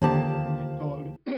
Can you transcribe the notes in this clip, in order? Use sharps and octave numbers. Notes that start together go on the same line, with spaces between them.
D#2 D3 F3 A#3 G4 A5